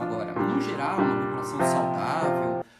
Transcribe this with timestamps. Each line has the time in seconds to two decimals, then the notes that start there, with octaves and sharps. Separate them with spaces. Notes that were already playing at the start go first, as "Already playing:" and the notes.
Already playing: F3 D4 F4
0.36 A#2 G3 D4
0.98 A#2 G3 D4
1.59 C3 F3 C4 F4
2.21 C3 F3 C4 F4